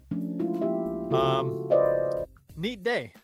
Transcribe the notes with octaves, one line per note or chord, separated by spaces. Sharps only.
F3 A3 C#4 D4
G#3 E4 F4
F3 A#3 E4 G4 E5
C#3 F4 F#4 A4
F4 B4 C5 D5 D#5 F5